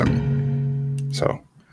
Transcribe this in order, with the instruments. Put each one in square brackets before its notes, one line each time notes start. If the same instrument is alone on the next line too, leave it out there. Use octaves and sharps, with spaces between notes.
[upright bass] C#3 A#3